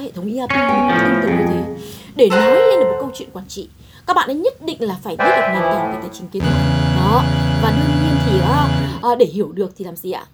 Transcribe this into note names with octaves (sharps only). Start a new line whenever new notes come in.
C#4
B3 G5 G#5
A2 F3
F2 G#4
A4 C5 F#5 A#5
B4 C5 D5 E5 G5 G#5
E5
E3 F3 E4
A2
E2 C#3 F#6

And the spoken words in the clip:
hệ thống ERP nó cũng tương tự như thế. Để nói lên được một câu chuyện quản trị các bạn ấy nhất định là phải biết được nền tảng về tài chính kế toán. Đó và đương nhiên thì à, à, để hiểu được thì làm gì ạ?